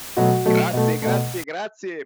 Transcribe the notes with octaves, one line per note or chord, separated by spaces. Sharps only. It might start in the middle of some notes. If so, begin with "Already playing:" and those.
B2 F#3 A3 F#4
B2 F#3 A3
B2 A3
B2 A3